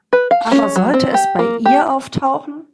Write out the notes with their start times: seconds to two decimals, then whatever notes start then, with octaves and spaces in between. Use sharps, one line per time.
0.13 B4
0.31 F5
0.52 C#4
0.76 F#3
0.94 C4
1.14 G4
1.39 A#3
1.66 G4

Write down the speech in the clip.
aber sollte es bei ihr auftauchen?